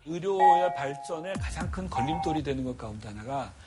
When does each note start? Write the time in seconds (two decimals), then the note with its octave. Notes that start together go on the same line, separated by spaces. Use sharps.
0.40 F5 G#5
1.95 G5 A#5
2.13 G5 A#5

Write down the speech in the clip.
의료의 발전에 가장 큰 걸림돌이 되는 것 가운데 하나가